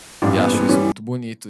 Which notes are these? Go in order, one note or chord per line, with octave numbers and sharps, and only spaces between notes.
A1 G2 E3 G3 D4
B3
B3
E3 G3 C#4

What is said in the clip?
E acho isso muito bonito.